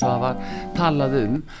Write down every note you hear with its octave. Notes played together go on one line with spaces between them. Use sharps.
G2 F5 G5
B3
F#3
G2
B3 D#5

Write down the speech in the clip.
og það var talað um